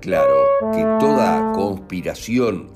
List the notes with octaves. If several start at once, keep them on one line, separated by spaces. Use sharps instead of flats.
C#5
A3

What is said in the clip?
claro que toda conspiración